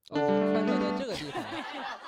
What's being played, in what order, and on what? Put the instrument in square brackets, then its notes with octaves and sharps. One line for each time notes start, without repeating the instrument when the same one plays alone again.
[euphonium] D3 [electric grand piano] D4
[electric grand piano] G3
A3
A3
B3
B3